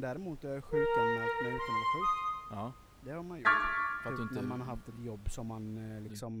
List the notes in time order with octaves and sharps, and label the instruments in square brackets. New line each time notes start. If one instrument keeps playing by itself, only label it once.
[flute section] A#4
C6
D#6
[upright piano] C#6 D6 F6 G#6 A6 B6